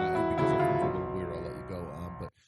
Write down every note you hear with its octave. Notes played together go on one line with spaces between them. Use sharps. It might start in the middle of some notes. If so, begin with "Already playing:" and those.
Already playing: E1 F#4
E4
D2 C#3 F#3 E4
F4
B1